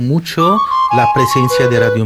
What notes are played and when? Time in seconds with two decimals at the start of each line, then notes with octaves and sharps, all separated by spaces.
0.40 D6
0.56 C#6
0.70 C6
0.90 G#5
1.17 C6
1.30 C#6
1.50 B4
1.74 B4